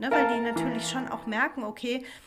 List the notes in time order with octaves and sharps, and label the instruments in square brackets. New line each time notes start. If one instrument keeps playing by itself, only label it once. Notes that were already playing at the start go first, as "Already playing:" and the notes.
[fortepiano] A#4 F5 A5 A#5
E3